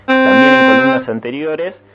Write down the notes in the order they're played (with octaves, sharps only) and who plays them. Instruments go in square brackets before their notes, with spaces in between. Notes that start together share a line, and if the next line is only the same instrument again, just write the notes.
[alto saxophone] C4